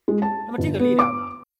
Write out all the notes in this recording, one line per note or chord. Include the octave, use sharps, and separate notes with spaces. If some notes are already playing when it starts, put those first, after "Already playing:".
G#3
A5
G1
B3
D6